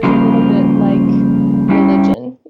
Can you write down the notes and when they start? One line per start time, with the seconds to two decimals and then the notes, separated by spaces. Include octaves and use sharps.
0.03 F2 C#3 G3 A#3 F4
1.69 G2 G3 C#4 E4 G4